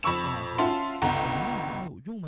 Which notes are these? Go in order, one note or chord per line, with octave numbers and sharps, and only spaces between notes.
F2 B5 C#6 E6 E7
C#4 F4 F#4 E5 A5 C6
G1 C#2 F#5 A#5